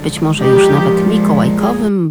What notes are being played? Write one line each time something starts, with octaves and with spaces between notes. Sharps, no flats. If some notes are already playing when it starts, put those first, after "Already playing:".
Already playing: D3 F3 G#3
A#2 F3 G#3 D#4 G4
G#4